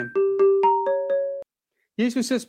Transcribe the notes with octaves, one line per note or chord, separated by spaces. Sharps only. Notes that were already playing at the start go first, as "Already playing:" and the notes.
Already playing: G6
G4
G4
A#5
C#5
C#5